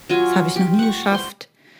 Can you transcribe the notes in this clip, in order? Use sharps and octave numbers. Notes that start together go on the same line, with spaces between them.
F#3 F4 G#5
G4
F#5 C#6
C5 C6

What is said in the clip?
das habe ich noch nie geschafft,